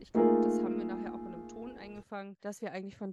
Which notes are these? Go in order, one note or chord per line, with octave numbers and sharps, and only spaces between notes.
A3 A#3 D#4 F4 G#4 A#4